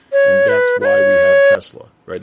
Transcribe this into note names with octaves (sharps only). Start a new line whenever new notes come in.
C#5
B4
B4
C#5